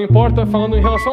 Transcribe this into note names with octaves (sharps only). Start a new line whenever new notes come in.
A#2
C#2
G#3
A5
C2
C#6
B6